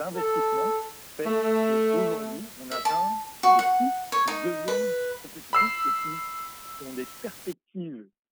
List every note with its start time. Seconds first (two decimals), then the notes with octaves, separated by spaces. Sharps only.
0.15 A4
1.25 A3
2.72 E5
2.85 A5
3.43 F#4
3.59 F#5
4.12 C#5
4.28 D#4
4.68 B4
5.53 B5 E6 C7